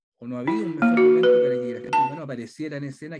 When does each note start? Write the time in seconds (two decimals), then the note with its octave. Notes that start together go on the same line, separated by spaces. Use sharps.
0.47 E4
0.82 A#3
0.97 F#4
1.23 B4
1.93 A5